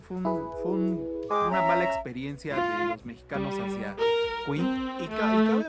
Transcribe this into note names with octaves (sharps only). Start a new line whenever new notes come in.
E4 G#4 B4
G#3 G5 G#5 D6
C#4 E5 A#5
F4
G3
A#4
C4
A3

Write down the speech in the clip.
fue, un, fue un- una mala experiencia de los mexicanos hacia Queen. Y, ca- y cabe